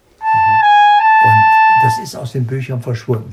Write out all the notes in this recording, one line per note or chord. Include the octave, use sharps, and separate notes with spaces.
A5
G#5
A5